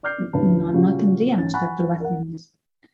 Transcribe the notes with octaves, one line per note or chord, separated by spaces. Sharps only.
D5 D6 F6 G6 C7
A1 D2 B4 A5
A#2 C#3 F3 C#4 F#4 G4
G#2 E3 C#4 A6
F#5 G#5 B5 C#6 F#6 A6
A#4 F#5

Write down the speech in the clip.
no, tendríamos perturbaciones.